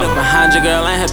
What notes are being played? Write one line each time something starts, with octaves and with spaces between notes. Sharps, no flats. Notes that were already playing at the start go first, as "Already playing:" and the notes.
B4
C5
G5